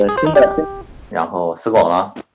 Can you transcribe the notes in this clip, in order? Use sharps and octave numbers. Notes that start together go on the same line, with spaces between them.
G#4
C5
D#4
G4